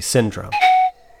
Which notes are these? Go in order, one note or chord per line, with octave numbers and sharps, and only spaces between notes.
G#5
F#5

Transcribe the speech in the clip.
syndrome.